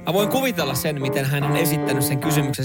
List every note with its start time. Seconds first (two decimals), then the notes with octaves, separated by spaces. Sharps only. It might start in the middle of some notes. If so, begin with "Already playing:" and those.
Already playing: F3
0.19 D#3 G#3 D4 G#4
0.59 D#2
1.01 D#3 G#3 D4 G#4
1.41 D#2 D3
1.82 D#3 G#3 D4 G#4
2.23 D#2 D3